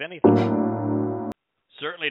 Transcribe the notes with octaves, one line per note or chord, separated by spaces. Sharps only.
A2 F#3 A#3 D4